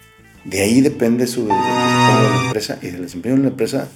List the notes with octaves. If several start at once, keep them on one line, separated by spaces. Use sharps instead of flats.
B2 A5 A#5 D#6
C3 D6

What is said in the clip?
De ahí depende su, el desempeño de la empresa y del desempeño de la empresa